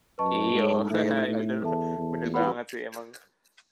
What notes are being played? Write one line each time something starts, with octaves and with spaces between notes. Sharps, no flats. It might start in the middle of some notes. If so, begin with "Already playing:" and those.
F#2 B4 D#5 A5 C#6
G#2
A2 D#4 A4 E5
A2
E2 A4 E5 A5
E2
B4 F#5 B5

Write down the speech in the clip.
Iya, budaya mereka bener, itu. bener Iya. banget sih emang.